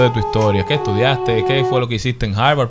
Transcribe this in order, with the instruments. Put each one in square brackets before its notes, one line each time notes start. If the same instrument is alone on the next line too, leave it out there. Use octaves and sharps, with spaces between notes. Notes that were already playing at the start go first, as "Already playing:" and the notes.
Already playing: [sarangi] G#4 [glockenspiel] A5
[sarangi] F#4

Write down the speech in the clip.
de tu historia. ¿Qué estudiaste? ¿Qué fue lo que hiciste en Harvard?